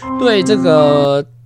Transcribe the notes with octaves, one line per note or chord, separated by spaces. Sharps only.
C4 C6
C3
D#4 D6